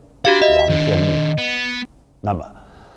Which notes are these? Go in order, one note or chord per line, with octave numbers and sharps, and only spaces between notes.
D4 F#4 G4 D5 F5
D#5 E5
D#3 D4
B3